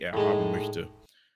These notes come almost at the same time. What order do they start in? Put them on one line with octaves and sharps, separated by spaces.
A2 G#3 D#4